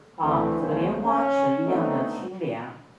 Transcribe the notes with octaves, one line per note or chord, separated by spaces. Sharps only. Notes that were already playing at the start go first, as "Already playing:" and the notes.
D2 E3 A3 C4
B1 C#3 A#3 C5 C#5
C#4
A3 B3 C4 D4 D#4